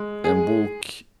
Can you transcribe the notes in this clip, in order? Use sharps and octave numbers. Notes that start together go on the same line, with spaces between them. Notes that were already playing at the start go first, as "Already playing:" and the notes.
Already playing: G#3
G#4